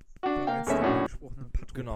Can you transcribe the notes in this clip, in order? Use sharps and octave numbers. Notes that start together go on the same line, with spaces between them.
D4 F#4
A#3 F5 G5
D#2 G#3 A3 B3 C#4 E5
A#1 A2 C#4 D4 F#4